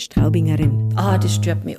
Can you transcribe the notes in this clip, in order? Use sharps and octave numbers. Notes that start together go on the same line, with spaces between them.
A2
A2
G#2